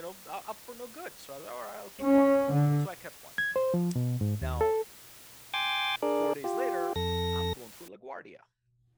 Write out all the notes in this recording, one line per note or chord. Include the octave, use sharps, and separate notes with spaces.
C#4
D3
G#6
C5
F3
B2
G#2
D#2
A4
G5 G#5 C6 D6 A6
D4 G#4 A#4 D5
F4 G4
F2 A4 A#6